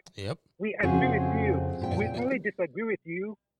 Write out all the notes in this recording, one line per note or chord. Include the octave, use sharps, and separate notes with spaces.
F2 C#3 C4 F#4 G#4
A#2 G5